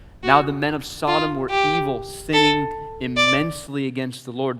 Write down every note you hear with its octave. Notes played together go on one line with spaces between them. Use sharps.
F#4
F4
G4
A4
D5